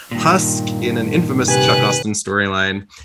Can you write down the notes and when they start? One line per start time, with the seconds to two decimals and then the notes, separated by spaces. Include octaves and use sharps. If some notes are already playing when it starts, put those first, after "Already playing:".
0.11 G2 A#2 D#3
1.48 C3 G4 B4 G#5 F#6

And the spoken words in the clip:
Husk in an infamous Chuck Austin storyline,